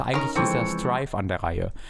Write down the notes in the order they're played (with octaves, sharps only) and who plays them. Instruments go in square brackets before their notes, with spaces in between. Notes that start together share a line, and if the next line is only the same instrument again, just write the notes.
[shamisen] D#3 C#4 [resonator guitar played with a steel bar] A#4
[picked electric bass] C#3 F3 G#3 [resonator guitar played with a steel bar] E3 [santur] C4 A4 C#6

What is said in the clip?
eigentlich ist ja Strife an der Reihe.